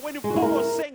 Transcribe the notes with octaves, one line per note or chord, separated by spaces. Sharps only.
G#3
F#4
E4
A#4